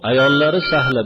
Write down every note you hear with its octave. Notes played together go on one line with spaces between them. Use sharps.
F6
D7